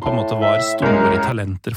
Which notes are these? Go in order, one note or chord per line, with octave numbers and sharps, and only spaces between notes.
A2 A5 C6
E5
C2 F#2 G#3 A#4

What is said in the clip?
på en måte var store talenter